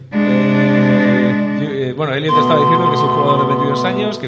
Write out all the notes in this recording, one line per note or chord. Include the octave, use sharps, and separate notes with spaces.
G#3 D4
B2 A3 B3 C6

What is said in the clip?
Eh, yo- eh, bueno, Elliot estaba diciendo que es un jugador de 22 años, que